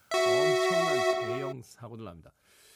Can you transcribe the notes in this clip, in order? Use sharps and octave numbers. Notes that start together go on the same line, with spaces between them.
F#4 E5